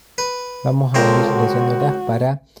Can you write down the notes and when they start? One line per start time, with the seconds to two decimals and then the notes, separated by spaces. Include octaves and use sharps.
0.18 B4
0.95 C#2 C4 F4 A4 A#4
1.34 F#4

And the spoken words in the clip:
Vamos a ir leyéndolas para